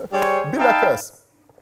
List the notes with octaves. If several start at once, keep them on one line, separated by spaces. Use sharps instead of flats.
G3 G#4 C5 C#5
D#4 E5 F5 G5 A5 B5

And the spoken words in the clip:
bilekas.